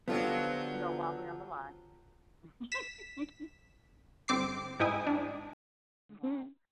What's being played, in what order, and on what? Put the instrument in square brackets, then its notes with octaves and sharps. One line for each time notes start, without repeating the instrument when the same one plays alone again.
[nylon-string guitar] D3 D#5 [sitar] F3 F#3 [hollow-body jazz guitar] B3 F4 G4
[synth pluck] B6 E7
G1 C4 D6 C7
G#2 D#4 E4 G5 G#5 D#6
D4